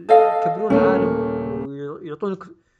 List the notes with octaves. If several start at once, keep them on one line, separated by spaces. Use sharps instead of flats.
A4 D#5 F5
D#1 A3 A#3 C#4